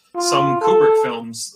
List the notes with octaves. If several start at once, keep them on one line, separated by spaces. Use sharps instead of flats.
F4
A4